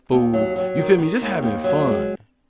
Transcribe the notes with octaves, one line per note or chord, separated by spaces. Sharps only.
D#2
F#3
F#3
D#3
D#3
D#2
D#2
F#3
G#3